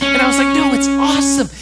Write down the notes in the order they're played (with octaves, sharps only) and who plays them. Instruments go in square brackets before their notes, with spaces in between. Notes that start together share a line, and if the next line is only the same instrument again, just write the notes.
[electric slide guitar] C#4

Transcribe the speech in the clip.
And i was like no it's awesome.